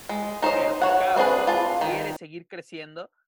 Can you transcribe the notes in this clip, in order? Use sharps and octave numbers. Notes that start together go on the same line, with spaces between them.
G#3
D#4 C5 C#5 D#5
F#4 C#5 F#5
B3 C4 D4 G#4 B4
F4 A5
D#3